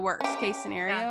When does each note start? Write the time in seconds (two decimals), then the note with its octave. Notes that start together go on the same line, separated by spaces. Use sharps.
0.21 C#4 G4